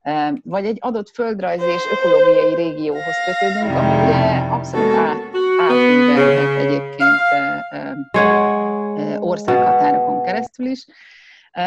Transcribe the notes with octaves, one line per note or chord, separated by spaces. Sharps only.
C5
F5 A#6
F2 C3 D#3 G3 E4
G#3 A#3 B3 C#4 F#4 A4
F#4
B3
C#3
F5
G#3 C#5 F#5
B2